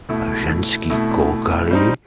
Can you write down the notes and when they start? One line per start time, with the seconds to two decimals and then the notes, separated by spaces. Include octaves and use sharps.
0.09 B2 A3 E4
0.90 B2 A3 E4
1.71 G3 C4 D#4